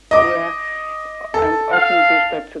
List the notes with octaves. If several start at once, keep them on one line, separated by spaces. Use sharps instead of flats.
D#5 D6
A4
F5